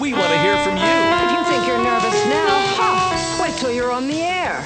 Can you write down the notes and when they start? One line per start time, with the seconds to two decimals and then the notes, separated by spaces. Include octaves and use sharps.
0.13 D4
0.79 E4
1.12 F4
1.45 F4
1.79 F#4
2.11 G#4
2.45 G4
2.78 F#4
3.11 E4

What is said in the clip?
We want to hear from you. If you think you're nervous now, huh, Wait till you're on the air.